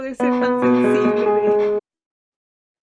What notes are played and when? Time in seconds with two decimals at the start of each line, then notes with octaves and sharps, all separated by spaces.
0.20 B3
0.41 B3
0.62 B2
0.84 G#3
1.05 G#3
1.26 G#4
1.47 G#3